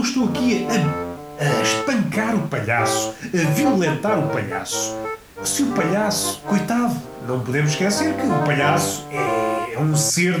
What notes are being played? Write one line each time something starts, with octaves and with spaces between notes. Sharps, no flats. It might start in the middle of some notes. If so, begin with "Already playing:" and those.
F2 C4
D4
D3
F4
F2 A4
D3
A2 A4
A2
A2 G4
A2 D4
C4
D#4
A2 A4
A#4
A4
A2 A#4
A4
G2 A#4
D3 G4
A4
G4
G2 D#4
F4
D3
D#4
F2
C3 D#3
F2
C3 D#3
G2 D#4
C4
D3 F4
D#4
G2 F4
D3
G4
A2 F4
A2